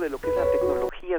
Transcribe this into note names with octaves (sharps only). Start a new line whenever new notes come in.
B4
C#5
B4
F#4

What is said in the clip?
de lo que es la tecnología